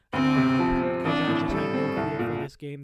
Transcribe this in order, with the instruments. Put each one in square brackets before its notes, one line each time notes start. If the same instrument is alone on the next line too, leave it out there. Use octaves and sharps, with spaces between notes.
[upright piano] D2 [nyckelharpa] C4
[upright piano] C3
F3
C4
[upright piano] A1 [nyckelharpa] D4
[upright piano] A2
[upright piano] G3 [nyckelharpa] A4
[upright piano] C4
C2
A#2